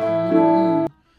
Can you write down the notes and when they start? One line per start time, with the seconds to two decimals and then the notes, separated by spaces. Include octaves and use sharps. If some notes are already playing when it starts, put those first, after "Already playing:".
Already playing: A2 A3 E4
0.29 A2 A3 D4 E4